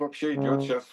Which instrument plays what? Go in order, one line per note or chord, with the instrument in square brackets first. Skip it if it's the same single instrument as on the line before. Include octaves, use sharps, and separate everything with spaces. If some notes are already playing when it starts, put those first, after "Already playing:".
[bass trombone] C#3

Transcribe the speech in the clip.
вообще идет сейчас